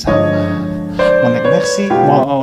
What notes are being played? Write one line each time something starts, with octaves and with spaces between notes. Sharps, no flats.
D3 F3 G#3 C#5 D#5
C5 D5
B4 C#5
B2 G#3 B3 F4 G4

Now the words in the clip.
sama. Mau naik mercy, mau